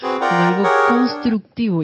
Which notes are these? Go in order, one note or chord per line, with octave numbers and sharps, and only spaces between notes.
C4 F#4 G#4 B4
F4 A#4 D5 F#5 G5 A#5
G4 G#4 A#4 C#5 F#5
D4